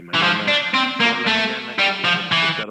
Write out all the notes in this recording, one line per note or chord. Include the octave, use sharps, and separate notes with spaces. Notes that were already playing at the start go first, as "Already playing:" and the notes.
E3
F3
D4
C4
A#3
A3
G3
F3
E3